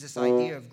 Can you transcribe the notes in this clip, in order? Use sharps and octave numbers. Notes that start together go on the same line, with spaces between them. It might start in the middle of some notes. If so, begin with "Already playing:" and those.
B2